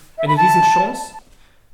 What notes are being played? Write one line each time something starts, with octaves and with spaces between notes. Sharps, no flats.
E5
B5
A5